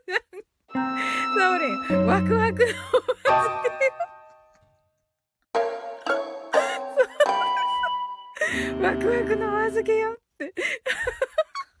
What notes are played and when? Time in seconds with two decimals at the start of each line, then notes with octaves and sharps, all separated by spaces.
0.75 C4 G5 A#5 E6 G6
1.90 F#2 D#4 C5 C#5
3.27 D#5 G5 A5 C#6 D#6
5.55 A#4 C#5 F5
6.06 E4 C#5
6.54 C4 C#5
7.26 G3 G5 B5
8.48 D#2 C3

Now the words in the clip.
サオリン、ワクワクのお預けよ。そうです。ワクワクのお預けよって。